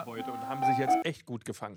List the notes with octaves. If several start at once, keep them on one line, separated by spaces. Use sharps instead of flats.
C4
G5
E4 F#5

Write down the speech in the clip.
Ausbeute und haben sich jetzt echt gut gefangen.